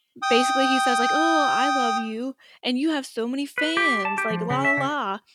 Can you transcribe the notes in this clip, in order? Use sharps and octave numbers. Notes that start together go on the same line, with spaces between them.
G5 D#6
B4
G4
A5
G4
F3
C#3
E5
C#3